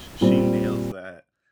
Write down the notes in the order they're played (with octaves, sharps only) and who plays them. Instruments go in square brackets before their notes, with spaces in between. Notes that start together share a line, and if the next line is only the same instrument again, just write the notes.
[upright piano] A#2 G3 C4